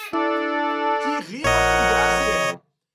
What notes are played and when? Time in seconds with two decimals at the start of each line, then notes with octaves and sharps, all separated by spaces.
0.13 D4 E4 A4 D5
1.44 A#1 F2 A#4 C#5 D#5 F#5